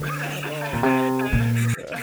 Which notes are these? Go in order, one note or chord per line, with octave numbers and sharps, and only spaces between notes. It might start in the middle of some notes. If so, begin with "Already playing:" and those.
Already playing: D3
A#2
C3
A#2